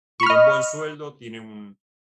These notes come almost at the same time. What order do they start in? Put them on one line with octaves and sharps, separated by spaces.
C#6 B5 F6 D#5